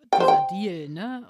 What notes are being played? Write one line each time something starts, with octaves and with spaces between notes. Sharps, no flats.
G5
C5
G5